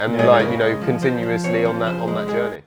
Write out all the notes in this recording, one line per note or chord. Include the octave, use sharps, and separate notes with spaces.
G#3 G#4
C#3 A#4
G#3
F3
F3 C5
F3
C4 C#5
F3
C#3 C5
G#3
G#3 G#4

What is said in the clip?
it? And Yeah, like, yeah. you know, continuously on that on that journey.